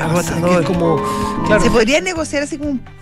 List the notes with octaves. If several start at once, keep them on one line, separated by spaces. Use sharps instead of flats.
E3 G#5 A#5
E3
C#4
G#3 A#5 C6
C6 D6
G#3
A5 B5
E3
A#5 C6